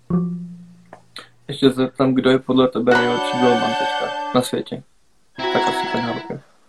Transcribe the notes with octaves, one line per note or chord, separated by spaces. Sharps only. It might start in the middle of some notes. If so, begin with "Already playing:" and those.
F3 F#3
D4 F#4 C#5 F#5 A5 B5 G6
C4 E4 F#4 F#5 A#5 G#6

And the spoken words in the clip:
Ještě se tam, kdo je podle tebe nejlepší golman teďka na světě? Tak asi Halke.